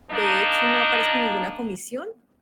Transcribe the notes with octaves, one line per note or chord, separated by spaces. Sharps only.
F3 A#3 D4 D#4